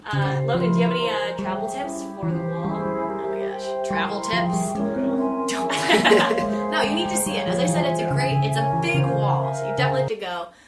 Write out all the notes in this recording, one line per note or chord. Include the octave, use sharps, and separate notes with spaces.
C#3 G4 C5 F5
F3 E4 A#4 F5 C6
C5 F5 A#5
G3 G#4 E5 G5
C#4 E4 G4
E3 C#4 G4 C5
G3 E4 G#4 C5
G3
G4 A#4 E5
C5 E5 G5
G3 E4 A#4 F5 C6
F3 G#4 E5 G5
G3
G#3 C#4 E4 A#4 C#5
C4
A#4 E5 G#5 C6
C#4 E4 G#4 E5
A#3 A#4 C#5 F5 C6
G#3 G#4 C5 E5
G#3 C5 G5 A#5
G#3
G3 G#4 C#5 F5
F3
E3 F4 G#4 C5 E5
C#3 G#4 E5 G#5
C#3
C#4 G4 A#4 C#5
E3
C#3 F4 C5 F5
A#4 E5 G#5
C#3 G#4 C5 F5 A#5